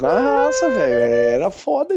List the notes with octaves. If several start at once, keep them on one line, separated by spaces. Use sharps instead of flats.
B4
A4
B4
C5
D5
D5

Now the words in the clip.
na raça, velho. Era foda